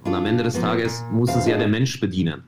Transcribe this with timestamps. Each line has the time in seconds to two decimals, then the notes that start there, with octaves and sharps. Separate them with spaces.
0.05 D4 F4 A4
0.53 F3 A#3 B3 F#4
0.85 A#2
1.27 E2 C#3 C5 F5
1.46 D4 D#4 F4 G#4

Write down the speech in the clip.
Und am Ende des Tages muss es ja der Mensch bedienen.